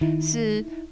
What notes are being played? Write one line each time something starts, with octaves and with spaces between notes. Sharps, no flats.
D#3 D#4 E4